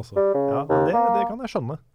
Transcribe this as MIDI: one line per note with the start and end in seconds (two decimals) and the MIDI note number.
0.16 0.32 55
0.34 0.59 49
0.70 0.86 39
0.93 1.26 58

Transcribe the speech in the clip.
Altså. Ja, men det, det kan jeg skjønne.